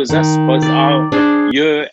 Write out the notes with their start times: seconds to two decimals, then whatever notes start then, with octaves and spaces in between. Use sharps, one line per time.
0.09 D#3
0.62 D5
1.12 D4 G#4 C5